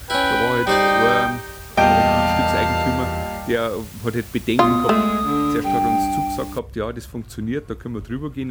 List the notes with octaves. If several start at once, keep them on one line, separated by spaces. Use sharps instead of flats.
C#4 E4 B4 G5
G3 D#4 C5 D5 G5
E2 A#2 G3 D#5 F5 G5 A5
B2 F4 D#6
G#3 A3
D3
G2 G5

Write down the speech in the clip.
Da war halt ein äh, Grundstückseigentümer, der hat halt Bedenken gehabt. Zuerst hat er uns zugesagt gehabt, ja, das funktioniert, da können wir drüber gehen.